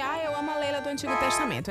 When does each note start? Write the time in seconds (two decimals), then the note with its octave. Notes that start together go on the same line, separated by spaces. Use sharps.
0.01 D4 E4 G4 G#5
0.24 D4 G5
1.06 E4 F4 A4 D#5 E5 G#5